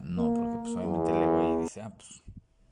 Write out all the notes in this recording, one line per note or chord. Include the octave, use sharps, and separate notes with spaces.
A#3
E2